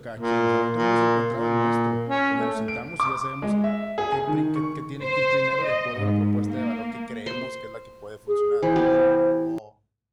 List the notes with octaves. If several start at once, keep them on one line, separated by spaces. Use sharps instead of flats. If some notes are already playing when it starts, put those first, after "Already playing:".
A#2
A#2
A#2
C#4
A3
D7
D6
G#3
E5
G#4
G#5
D#3
C#6
C5
D#5
G#2
A#3
C5 C6
G#4
E3 C5
B3 G4